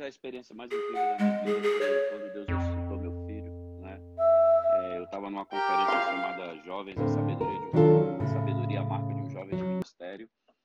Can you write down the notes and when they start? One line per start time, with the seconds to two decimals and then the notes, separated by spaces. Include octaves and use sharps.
0.71 G#4
0.95 F#5
1.18 G#3
1.46 G#4
1.62 G#4
1.81 C#5
2.48 F2
4.17 E5
5.53 G4 A#4 G5
5.88 C#3 F4 F5
6.97 A2 D3 A#3 C4
7.41 A#4
7.73 D#3 F#3 D4 E4 F4 A4
7.97 C#4
8.20 A2 C#3
9.52 F#3